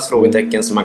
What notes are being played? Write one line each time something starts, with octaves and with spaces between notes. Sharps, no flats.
G#2 A#3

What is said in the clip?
frågetecken som man